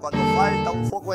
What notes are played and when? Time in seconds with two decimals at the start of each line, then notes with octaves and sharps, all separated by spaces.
0.12 E2 D3 G3 A#3 A4
0.74 A#2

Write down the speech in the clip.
cuando falta un foco